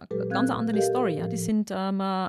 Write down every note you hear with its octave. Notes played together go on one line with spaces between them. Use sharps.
A#2 F#3 G#3 G4 A4 B4
C4 F5 F#6 G#6
G4 A4 A#4 D#5 F5
A2 F3